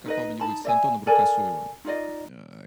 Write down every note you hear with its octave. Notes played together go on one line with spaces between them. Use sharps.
D#4 B4 D#5
D#4 A5 B5
D5 E5 G#5
A4 A#4 D5 G#5
D#4 F4 D5 D#5